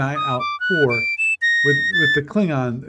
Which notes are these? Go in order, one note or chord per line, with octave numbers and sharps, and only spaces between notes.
D#6
D6
F#6
D7
E7
A#6
A6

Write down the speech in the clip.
eye out for. With with the Klingon